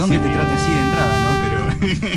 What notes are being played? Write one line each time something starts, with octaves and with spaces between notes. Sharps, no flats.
F1 D2 D4 G4